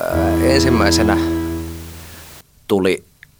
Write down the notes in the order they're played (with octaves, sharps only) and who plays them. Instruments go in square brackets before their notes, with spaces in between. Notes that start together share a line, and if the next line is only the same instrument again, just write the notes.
[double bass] E2 E4